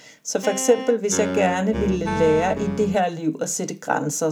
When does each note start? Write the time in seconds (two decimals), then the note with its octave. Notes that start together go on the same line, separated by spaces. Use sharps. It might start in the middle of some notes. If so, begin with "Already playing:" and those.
0.43 C4
1.11 F#2 F#3 C#4
1.73 D2 A#2 G3
2.06 F#1 A3
2.55 F2 C#3 G3